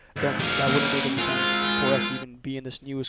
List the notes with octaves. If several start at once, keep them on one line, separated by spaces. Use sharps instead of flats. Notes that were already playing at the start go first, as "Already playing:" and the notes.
D2 G#2
E2 G#3 G4 F5
A#3 C#4
G#3 C4 F4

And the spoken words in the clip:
then that wouldn't make any sense for us to even be in this news.